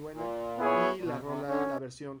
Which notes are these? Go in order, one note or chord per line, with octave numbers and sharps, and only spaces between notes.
A#2
B3 E4 G#4 C#5
A#2
B2
C3
D3 C#4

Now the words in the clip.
buena. Y la rola, la versión